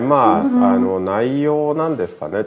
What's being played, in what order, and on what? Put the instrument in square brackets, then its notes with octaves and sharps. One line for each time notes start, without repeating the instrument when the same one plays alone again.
[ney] E4
G#3
C#4
B3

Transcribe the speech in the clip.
まああの内容なんですかね。